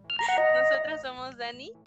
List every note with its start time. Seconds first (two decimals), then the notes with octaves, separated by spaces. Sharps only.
0.10 F6
0.19 A#5
0.28 F#5
0.38 D#5